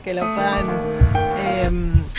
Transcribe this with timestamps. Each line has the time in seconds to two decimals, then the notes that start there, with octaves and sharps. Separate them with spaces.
0.21 A3 D#6
0.38 D#3
0.52 D#3 D6
0.68 D#2
0.84 D#3
0.99 D#3
1.14 D#3 G5
1.30 D#2
1.46 A#2 F5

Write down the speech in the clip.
que lo puedan eh,